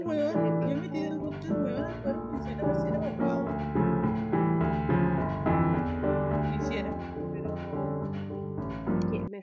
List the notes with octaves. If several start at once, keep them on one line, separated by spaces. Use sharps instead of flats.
A2
E3 A3 D4
A2
G3 C#4
G1
G2 F3 A3 D4
A#1
A#2 A3
D2
C#3 E3 G3 D4
A2
F3 A#3 C#4
D2
C#3 F3 A3
A2
E3 G3
D2
C#3 F3
G1
F2 E3
E2
D3 G3 D4
D2
D3 G3 C#4
F2
D3 F3
F2
D3 G3 C#4
G2
D3 G3
A1
G2 F3 A#3